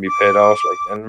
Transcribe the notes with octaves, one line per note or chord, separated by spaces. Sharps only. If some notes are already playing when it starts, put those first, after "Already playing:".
D6